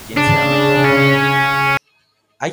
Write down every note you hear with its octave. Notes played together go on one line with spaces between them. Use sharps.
C#3 D4
C#4